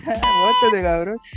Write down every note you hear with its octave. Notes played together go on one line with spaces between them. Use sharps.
B4